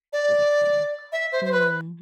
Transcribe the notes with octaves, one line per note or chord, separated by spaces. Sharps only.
D5
E5
C5
C5
B4